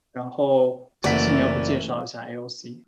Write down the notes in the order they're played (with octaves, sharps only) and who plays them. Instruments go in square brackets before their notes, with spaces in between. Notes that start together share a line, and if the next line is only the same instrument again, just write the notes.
[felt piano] F#1 F#5 B6 [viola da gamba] E3 A3 C#4 [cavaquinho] D5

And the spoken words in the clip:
然后，琪琪，你要不介绍一下 AOC？